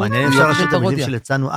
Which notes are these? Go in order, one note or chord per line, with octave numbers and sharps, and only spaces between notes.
C#5
B4
A#4
D4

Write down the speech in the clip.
מעניין אם אפשר לשיר של את המילים. של יצאנו